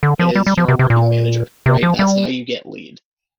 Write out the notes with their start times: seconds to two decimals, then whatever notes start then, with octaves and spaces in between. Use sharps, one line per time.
0.03 D3
0.19 F3
0.35 G3
0.47 G3
0.58 F3
0.68 C3
0.79 C3
0.90 A#2
1.66 C3
1.83 F3
1.99 G3